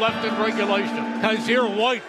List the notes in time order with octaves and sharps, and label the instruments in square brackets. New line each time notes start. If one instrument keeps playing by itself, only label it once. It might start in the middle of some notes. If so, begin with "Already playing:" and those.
[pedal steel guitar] A3 A#3 D4